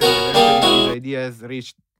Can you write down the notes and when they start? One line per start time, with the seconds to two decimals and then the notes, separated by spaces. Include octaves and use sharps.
0.01 B3 C#4 F#4 A#4
0.34 G3 A#3 G4 G#4
0.62 G#3 C#4 E4 F#4